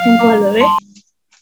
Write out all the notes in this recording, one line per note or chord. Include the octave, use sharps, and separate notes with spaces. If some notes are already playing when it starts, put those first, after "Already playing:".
Already playing: F5
A#5 D6
A5 C6